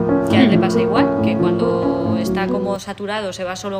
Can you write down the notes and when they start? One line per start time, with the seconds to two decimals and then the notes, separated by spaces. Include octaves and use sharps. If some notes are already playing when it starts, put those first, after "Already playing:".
Already playing: A2 F3 A#3
0.09 C#4
0.30 A2
0.52 F3
0.74 A#3
0.96 C#4
1.18 A2
1.39 F3
1.61 A#3
1.83 C#4
2.05 A2
2.26 F#3
2.48 B3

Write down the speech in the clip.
que a él le pasa igual, que cuando está como saturado se va solo a